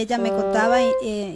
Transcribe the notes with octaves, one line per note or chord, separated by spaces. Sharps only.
G3
C5